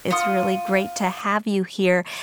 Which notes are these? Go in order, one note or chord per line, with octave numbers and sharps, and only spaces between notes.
F4 F#5 C6 D#6